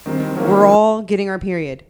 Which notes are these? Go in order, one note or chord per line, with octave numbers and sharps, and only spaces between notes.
D#3 G3 C4
D#3 F#3 A#3 C#4 E4